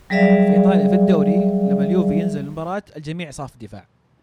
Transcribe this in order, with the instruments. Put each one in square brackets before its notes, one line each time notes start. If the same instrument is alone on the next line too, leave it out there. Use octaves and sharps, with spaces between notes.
[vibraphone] F#3 G3 G#4 D5 E5 F5